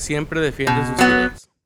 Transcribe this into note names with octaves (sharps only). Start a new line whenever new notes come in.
B2
F#3 B3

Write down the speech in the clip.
siempre defiende sus ideas?